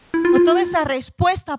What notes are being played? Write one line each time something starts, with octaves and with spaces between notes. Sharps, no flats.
E4
F4
F4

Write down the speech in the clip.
o toda esa respuesta